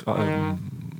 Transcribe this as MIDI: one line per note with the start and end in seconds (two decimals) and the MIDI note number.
0.15 0.50 51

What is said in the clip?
ähm,